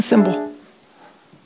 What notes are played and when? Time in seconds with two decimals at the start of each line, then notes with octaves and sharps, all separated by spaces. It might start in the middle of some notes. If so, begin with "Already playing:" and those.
0.11 D4
0.16 G#4
0.20 E5